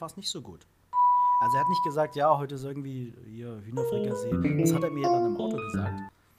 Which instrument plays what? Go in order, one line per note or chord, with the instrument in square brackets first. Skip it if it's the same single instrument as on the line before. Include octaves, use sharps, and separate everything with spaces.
[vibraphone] B5
[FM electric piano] A#4
G#3
B4
F2
D3
E3
C#6
F4
A3
D#6
G2
A5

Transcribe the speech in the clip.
war es nicht so gut. Also er hat nicht gesagt, ja, heute ist irgendwie hier Hühnerfrikassee. Das hat er mir ja dann im Auto gesagt.